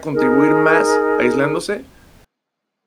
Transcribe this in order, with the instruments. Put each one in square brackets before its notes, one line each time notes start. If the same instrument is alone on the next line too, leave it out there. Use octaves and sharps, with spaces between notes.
[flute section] D#4 G#4 A#4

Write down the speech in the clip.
contribuir más aislándose